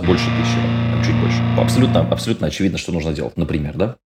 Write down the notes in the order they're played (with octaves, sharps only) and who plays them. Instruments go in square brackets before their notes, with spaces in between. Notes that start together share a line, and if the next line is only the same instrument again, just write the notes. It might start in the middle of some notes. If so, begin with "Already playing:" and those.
[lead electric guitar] F2 A#2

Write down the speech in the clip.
больше тысячи раз, там чуть больше. Абсолютно, абсолютно очевидно, что нужно делать, например, да.